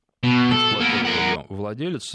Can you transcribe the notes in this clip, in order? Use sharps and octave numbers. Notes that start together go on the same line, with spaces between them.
B2
A4
A#3 B3
A#4 F#5